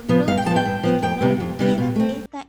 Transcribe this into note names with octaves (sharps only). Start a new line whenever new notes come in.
C3 F3 B3
G2 F5
G5
F3 B3 A5
G5
G2
F3 B3
F2 G5
C3 G3 B3
F2
C3 G3 B3
B2
A3 C4